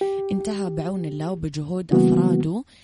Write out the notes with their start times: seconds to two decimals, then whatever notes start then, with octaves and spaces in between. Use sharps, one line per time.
0.01 G4
1.91 C#3 E3 G3 A#3 B3 F#4